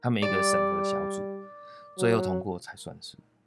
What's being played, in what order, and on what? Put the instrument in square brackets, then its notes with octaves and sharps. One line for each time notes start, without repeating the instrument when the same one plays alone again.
[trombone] G3 [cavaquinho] D5
[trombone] F#3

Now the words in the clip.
他们一个审核小组，最后通过才算数。